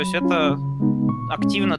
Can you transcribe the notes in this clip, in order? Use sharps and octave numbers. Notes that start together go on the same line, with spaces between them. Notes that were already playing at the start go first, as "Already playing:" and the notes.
Already playing: F#3 B5
C#4 F4
C#3
G#3 B3 D#4
A#2 C#6
G#3 C#4